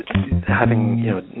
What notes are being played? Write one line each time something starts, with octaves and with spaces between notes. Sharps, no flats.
G2
F2
G2
A#2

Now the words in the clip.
Having, you know,